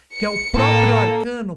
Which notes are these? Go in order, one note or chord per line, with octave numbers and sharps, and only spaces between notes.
C#7
A2 A#3 A4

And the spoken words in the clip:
que é o próprio arcano,